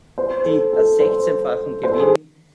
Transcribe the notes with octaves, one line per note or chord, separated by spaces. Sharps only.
C5
A4
A4
C5
C5
A4
G#4